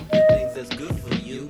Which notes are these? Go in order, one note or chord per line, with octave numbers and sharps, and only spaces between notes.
D#5